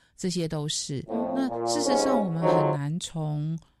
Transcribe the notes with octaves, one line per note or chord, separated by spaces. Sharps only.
F2 A2
A#2
B1 G#2 C3 C#4
G#2 D3 F3 F#3 C4 D#4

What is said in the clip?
这些都是。那事实上，我们很难从